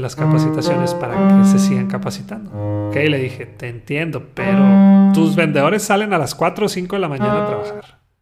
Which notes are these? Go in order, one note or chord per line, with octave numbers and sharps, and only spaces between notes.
D#3
F3
G3
G#2
G3
G#3